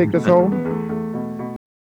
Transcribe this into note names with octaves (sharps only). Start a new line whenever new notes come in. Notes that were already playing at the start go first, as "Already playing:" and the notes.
Already playing: E2
B2 A3
A3
E2
B3
E2
A3
E2 A3
B2
B2